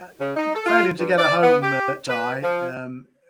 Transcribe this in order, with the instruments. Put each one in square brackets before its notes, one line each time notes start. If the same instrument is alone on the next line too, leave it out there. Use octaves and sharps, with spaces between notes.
[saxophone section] C#3
D#4
A4
F4
G2
D5
B3
G4
B4
F3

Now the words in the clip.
uh, failing to get a home uh, tie um,